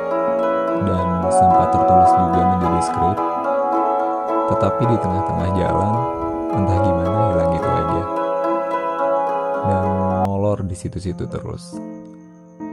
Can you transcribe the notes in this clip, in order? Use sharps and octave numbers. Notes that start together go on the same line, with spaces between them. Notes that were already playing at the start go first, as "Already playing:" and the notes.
Already playing: C#4 G#4 D5
E4
B4 E5
E4
B4 E5
F#3
B3 E4
F#3
B3 E4
B3
E4 G#4 D5
B3
E4 G#4 D5
C#4
E4 A4 E5
C#4
E4 A4 E5
E4
G#4 B4 D5
E4
G#4 B4 D5
E4
G#4 D5
E4
G#4 D5
C#4
G#4 C#5 E5
C#4
G#4 C#5 E5
E4
B4 E5
E4
B4 E5
C#4
G#4 B4
C#4
G#4 B4
B3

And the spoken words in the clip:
Dan sempat tertulis juga menjadi skrip. Tetapi di tengah-tengah jalan, entah gimana hilang gitu aja. Dan molor di situ-situ terus.